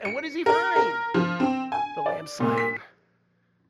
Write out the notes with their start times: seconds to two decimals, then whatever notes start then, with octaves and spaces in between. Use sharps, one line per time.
0.05 C#7
0.46 A#4
0.76 A#4
1.14 F3
1.40 C4
1.72 G#5
2.06 D5
2.40 A#2
2.58 B6